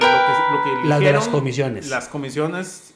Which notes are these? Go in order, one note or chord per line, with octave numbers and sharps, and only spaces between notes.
A#4 B4 G5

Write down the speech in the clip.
lo que, lo que Las de las comisiones. Las comisiones